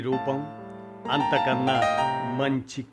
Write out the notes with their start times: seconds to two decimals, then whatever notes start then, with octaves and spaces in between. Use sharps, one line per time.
0.12 A2 F5 A5
0.58 G3
1.05 A#3 A#5
1.12 A5
1.20 G5 A#5
1.36 F5 A5
1.51 A2
1.67 G5
1.75 F5
1.82 D#5 G5
1.97 C3 G5 A#5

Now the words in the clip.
రూపం అంతకన్నా మంచి